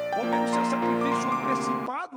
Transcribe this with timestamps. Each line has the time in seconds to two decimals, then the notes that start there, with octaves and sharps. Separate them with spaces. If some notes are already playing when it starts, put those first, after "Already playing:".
Already playing: A#1 D5
0.13 G5
0.23 A#2 F3 A#3
0.33 A#5
0.52 A#1 C6
0.82 A#2 F3 A#3
1.01 D6
1.12 D2 C6
1.32 D6
1.42 C3 A#3
1.52 C6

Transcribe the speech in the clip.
ou ver o seu sacrifício antecipado,